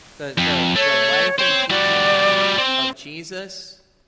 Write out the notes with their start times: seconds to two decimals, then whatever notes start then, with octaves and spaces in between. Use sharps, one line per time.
0.38 F2
0.76 A3 C#5
1.39 C5 C#5 G5
1.70 G3 F#4 D5
2.58 C4